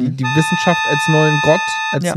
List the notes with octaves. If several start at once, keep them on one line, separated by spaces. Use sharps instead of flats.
A5 D#6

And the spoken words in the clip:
die, die Wissenschaft als neuen Gott, als Ja.